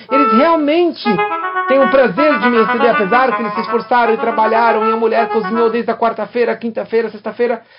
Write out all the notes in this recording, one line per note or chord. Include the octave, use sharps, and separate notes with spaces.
A4
G#4
G#4
E4
F#4
F#4
F#4
F#4
E4
D4
B3
A3
B3
C#4
D4
D4
G#3
G#3
F#3
A3
G#4
C#4
D4
F#4
G#4
G#4
A4
G#4
G#4
F#4
E4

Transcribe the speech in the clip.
Eles realmente têm o prazer de me receber, apesar que eles se esforçaram e trabalharam e a mulher cozinhou desde a quarta-feira, quinta-feira, sexta-feira.